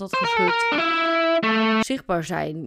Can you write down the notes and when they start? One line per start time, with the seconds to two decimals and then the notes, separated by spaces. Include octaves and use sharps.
0.14 C5
0.24 A#4
0.37 A4
0.47 A#4
0.72 D4
0.78 E4
1.43 A3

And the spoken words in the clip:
had geschud. Zichtbaar zijn.